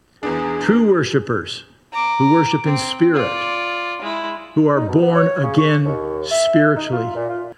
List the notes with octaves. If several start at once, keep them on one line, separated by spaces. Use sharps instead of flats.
E2 B3 D4 G#4
A#5 D6
C4
F4 D5
G#3 E4
D#4
B2
B3
C#5
C#3
C#6
D#2
E5
D#4
F4
A#2
F4